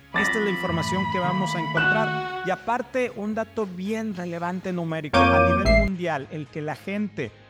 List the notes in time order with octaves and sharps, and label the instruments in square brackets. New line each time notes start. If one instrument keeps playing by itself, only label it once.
[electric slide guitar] F3 F#3 C4 [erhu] B5 [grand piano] D6 A6 A#6
[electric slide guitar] F#2 A2 E3
D#3 A3 A#3
[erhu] F#4 [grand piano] F#6 E7
[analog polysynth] F2 A#3 C#5 D6 G6 D#7
A1 E5 C7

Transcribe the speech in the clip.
Esta es la información que vamos a encontrar. Y aparte, un dato bien relevante numérico, a nivel mundial, el que la gente